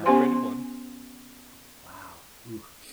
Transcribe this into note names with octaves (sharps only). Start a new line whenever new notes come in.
B3 C#4 G4 C5 G#5 C6